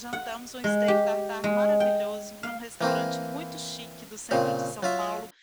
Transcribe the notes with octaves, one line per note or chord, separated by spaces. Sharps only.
F#5
G#3
G4
G#3
G5
F5
E3 A#3 C4
A#2 C#3 C4
F#3 F4 E5